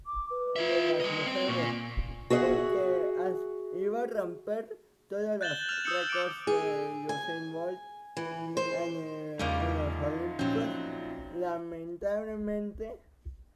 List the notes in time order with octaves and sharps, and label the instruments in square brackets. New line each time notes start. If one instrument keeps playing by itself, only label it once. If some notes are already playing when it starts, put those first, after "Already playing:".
[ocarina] D6
B4
[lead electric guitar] F4 E5
G3 D#5
C4
[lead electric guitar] A#2 [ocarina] C#6
[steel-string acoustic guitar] F#4 G#4 C5 D#5 E5 F#5
[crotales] F#6 G6 A6 E7 F#7 G7
F6 E7 F7
D#6 E6 G6 C#7 F#7
D6 D7
[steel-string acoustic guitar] G#4
G#5
E3
C5
[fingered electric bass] E2 G#3 [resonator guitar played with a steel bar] C#3 G3 A#3 [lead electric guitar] D#4 F4
[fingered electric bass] A#2 F3 [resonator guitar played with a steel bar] F#3 C4 [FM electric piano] C#4